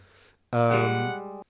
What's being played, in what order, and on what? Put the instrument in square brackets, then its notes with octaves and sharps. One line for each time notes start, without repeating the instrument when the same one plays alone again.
[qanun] G3 G#3 [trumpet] F#5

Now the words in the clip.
Ähm,